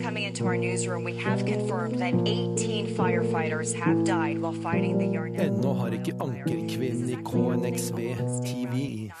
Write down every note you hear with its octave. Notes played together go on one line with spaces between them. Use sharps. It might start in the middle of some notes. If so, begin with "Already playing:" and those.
Already playing: A#2 F3 B3
A#2 F3
B2 G3
G#3
A3
B3
A#2 F3 A#3
A3
A#2 F3 A3
A2 E3
A#2 F3 G3
G3
G3
B2 F#3
A2 E3
A#2 F3 B3
B2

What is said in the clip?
coming into our newsroom. We have confirmed that 18 firefighters have died while fighting the Yarnell. Ennå har ikke ankerkvinnen i KNXV TV i